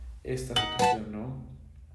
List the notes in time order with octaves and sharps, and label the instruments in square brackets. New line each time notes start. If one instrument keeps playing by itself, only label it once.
[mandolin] D#4 F#5 [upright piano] F#7
[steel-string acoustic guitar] B4 A5 [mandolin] F#5 B5